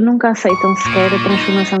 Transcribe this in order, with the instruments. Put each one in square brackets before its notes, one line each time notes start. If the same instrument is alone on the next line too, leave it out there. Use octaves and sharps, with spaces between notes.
[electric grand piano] C#6
[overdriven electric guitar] A#2
D#4